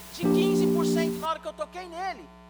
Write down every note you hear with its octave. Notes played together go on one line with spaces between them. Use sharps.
F3 A#3 D4 G4